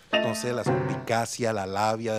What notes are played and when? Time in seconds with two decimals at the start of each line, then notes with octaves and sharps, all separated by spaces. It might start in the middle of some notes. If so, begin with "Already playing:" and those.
0.13 A3 D#5 A6 D#7 F7
0.66 G1 C3 F#3 C4